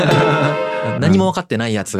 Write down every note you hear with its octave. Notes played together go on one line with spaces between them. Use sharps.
D#4 A4 C5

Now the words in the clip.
うん 何も分かってないやつうん。